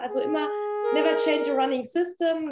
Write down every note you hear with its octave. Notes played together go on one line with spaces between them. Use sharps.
G#4
A#4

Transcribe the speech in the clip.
Also immer never change a running system.